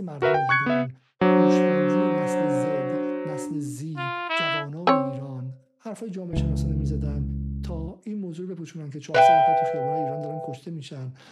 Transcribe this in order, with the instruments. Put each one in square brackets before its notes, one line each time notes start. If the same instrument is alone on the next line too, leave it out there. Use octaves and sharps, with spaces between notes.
[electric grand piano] F#4 A#4 B4 E5
G5
C#6 F#6 G#6 C#7
B3 E5
[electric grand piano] F#3 [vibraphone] D4 [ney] C5
[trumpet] F4
E4
[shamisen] C4 C#5
[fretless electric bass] C#2 E3
[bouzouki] B4 E5 G5